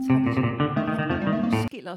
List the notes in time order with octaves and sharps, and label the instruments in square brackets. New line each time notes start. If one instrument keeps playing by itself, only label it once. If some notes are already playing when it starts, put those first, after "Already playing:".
Already playing: [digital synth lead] C4
[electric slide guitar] C3
A#2
C3
A#2
D3
[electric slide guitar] D#3 [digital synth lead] A3
[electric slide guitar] D#3
D#3
[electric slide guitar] F2 F3 [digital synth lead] A3
[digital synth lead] G3
[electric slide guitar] D#3
[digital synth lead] A3
A#3
[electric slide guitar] A2